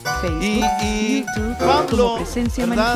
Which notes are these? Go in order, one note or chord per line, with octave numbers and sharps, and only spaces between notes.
B4 D5 F#5 C6 D6
G3 F#5 A5
F#5
B2 D3 F3 C4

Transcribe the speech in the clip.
Facebook, Y, y YouTube, Pablo, como Presencia ¿verdad?